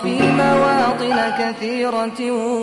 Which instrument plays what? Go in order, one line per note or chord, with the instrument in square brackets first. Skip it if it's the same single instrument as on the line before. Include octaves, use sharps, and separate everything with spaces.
[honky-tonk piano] F#3
A#2 D#3 F#4 G4 E7
G5 G#5 F#6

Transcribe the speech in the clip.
في مواطن كثيرة